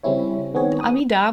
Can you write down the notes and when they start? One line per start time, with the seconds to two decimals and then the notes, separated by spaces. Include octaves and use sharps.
0.03 C#3 G3 C4 C#4 E4 C#5
0.54 D#3 B3 C4 G#4 C#5
0.81 D#6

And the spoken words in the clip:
De Amida